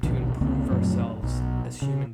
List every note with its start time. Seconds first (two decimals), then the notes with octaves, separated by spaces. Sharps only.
0.03 A#1 D#2 B2
0.41 C#2 D3 A#3 C4
0.70 F#2 A#2 F#3 A3
1.23 B1
1.82 C#3